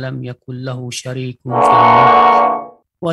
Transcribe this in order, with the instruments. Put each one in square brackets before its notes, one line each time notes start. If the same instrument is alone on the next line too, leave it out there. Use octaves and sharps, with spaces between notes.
[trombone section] E2 A#2 D3 [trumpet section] A#3 F#5 C#6